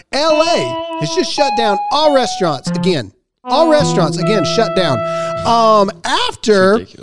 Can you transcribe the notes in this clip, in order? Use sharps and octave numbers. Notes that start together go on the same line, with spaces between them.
E4
G#5
F#5
F3
B3
E3 F4
E5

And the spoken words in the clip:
LA has just shut down all restaurants again. All restaurants again shut down. Um, after